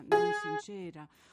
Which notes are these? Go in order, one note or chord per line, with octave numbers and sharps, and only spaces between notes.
G#4